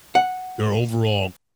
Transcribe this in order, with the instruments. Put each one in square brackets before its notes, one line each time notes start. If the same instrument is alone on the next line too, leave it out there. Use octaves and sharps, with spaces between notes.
[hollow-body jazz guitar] F#5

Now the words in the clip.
their overall